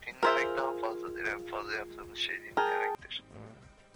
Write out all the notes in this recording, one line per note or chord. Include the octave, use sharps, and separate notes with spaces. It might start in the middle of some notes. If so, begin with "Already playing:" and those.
F4 G#4 A#4 C5 E5
G#4 A#4 G5 A5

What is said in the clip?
Dinlemek daha fazladır. En fazla yaptığımız şey dinlemektir.